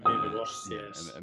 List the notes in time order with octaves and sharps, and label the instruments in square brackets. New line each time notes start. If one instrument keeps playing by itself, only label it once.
[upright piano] D#6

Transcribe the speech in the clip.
may be worse, yeah, yes. it, it